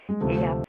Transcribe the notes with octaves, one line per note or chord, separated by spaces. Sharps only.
G#3
D2 C3 F3 A3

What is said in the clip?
Et mm.